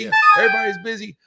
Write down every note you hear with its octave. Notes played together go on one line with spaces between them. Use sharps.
A5
D#6
G#5
G5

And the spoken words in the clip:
Yes. Everybody's busy.